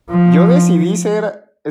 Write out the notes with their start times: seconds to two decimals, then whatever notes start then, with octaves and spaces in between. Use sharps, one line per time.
0.11 F3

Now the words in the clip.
yo decidí ser,